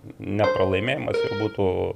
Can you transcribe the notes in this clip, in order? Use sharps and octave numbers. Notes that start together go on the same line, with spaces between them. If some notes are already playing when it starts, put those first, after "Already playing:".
C5
A#4